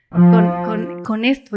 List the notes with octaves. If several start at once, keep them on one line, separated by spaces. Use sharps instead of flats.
F3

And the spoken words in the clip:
con, con, con esto.